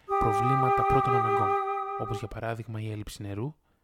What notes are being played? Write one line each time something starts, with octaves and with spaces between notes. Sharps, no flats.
G4 D#6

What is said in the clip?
προβλήματα πρώτων αναγκών, όπως για παράδειγμα η έλλειψη νερού,